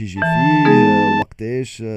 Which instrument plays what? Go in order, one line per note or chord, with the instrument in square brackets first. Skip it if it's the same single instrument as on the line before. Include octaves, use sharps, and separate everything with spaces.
[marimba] E3 [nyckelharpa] A5
[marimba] G#3 B3 D#4 G#4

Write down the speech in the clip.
يجي فيه آه، وقتاش